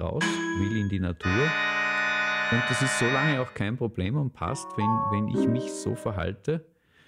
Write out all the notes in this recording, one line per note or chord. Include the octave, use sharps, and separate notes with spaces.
F3 G#3 E4 G#6
D3 G#3 D#6 F#6 A6 A#6
F#3 E4
C#5 A5 C#6
G3 C4 D#4